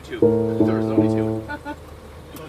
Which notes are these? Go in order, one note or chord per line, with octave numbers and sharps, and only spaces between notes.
A2 A#4
A2
A2